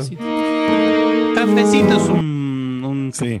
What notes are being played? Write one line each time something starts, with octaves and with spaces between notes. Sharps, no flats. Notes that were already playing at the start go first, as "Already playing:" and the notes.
A#3 D#4
A3
G#3
E3 G3 B3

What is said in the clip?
¿eh? Cafecito. Es un, un Sí.